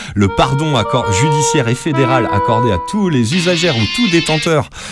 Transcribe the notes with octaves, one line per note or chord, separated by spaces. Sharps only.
A#4
D5
A#4
E4
B4
C3
B3 F#4
C4
F4
A4
A#3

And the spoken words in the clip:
le pardon judiciaire et fédéral accordé à tous les usagères ou tout détenteur